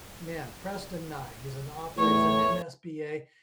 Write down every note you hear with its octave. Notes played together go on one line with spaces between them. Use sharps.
E2 A2 C#5